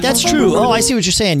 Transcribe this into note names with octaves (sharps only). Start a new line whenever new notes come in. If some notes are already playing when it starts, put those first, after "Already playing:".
Already playing: F3
A#2 A#3
A#2 F4
F3 F#4
F3 G#4
C3 A#4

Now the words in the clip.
That's true. Oh, I see what you're saying.